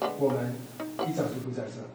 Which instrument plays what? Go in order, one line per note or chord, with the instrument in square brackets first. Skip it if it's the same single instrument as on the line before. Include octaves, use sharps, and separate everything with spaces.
[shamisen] D3 G#3 B3
C#4
D#4
E4 B4 F#5